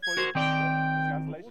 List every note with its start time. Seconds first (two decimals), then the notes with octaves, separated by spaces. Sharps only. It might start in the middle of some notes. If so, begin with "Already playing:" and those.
0.02 G#6
0.17 F#4 A#4 C5
0.35 D#3 C4 D5 G5